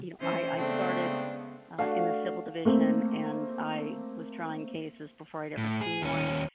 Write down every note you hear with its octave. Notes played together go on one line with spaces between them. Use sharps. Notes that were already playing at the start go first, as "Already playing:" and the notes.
E3 C#4 C5
C#3 G#3 A3 B3 C4 D4
A3 D4 F#4 F5
A3 A#3 C4
A2
G#4
D#2 C#4